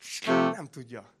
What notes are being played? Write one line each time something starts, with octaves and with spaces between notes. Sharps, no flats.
C3 F3 A3 G4